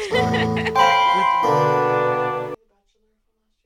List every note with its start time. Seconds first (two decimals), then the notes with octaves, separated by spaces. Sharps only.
0.11 E2 A2 B3
0.76 C#4 C5 F5 G5 B5 C6
1.43 B2 D3 A#3 B3 D4